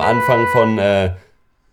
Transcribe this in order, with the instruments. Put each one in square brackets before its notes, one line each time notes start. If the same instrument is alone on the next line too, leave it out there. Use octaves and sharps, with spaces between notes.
[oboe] B4